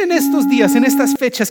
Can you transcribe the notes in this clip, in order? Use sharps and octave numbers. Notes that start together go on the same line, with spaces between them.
C#4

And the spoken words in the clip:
en estos días, en estas fechas,